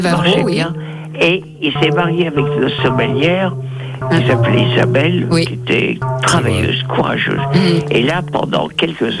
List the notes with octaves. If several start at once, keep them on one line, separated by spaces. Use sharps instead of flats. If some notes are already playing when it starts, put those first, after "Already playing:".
F3
D#3
D3
D3
D#3
D3
C3
C3
C#3
B2
C3
C3
B2
A#2
B2
C3
B2
C3
D#3
D3
C#3
D3
D#3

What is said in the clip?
Vavreau, oui. bien. Et il s'est marié avec une sommelière qui Mhm. s'appelait Isabelle, Oui. qui était travailleuse, courageuse. Mhm. Et là, pendant quelques